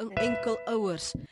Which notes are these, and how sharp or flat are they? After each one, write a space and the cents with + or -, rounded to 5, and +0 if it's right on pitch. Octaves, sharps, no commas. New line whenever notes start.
B4 +0 E5 +15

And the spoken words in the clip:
enkel ouers.